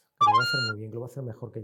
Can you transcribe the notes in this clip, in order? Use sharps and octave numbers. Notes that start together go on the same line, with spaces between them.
D6
G#5
C6
F6